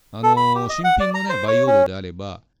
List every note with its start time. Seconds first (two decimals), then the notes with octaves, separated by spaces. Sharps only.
0.23 A4
0.37 B5
0.55 G4
0.69 D#5
0.84 F#5
1.00 D5
1.14 A#5
1.30 C5
1.47 C#5
1.67 C#4